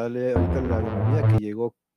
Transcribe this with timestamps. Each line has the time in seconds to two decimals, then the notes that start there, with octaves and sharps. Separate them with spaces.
0.36 F2
0.50 E2
0.64 F2
0.79 A#2
0.86 A2
0.94 G2
1.01 A2
1.23 A2